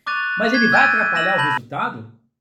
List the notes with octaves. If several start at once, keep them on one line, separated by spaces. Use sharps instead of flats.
C#6 D6 F#6 A6 D#7 F7
G#6 B6 G7
E6 F#6 G6 A6 D7 D#7
G6 A#6 E7 F#7
A5 B5 G6 F#7